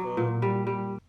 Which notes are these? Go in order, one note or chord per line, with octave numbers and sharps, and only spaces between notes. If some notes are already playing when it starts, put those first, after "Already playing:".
Already playing: F#3 D5
A#2
G3
G3